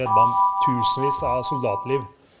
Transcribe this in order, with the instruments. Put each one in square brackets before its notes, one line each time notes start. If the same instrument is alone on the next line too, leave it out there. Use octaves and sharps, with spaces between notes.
[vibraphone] G5 B5 D6